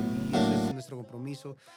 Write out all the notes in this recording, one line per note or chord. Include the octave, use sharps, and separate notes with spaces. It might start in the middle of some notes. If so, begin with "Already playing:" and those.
Already playing: A2 F#3 B3
A2 F#3 A#3 D4